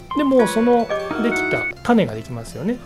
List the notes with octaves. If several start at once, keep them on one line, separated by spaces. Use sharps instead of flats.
C6
F4 B4 C#5
G4 G#4 D#5 D6
A#3 D#4 E4 F#4
F#5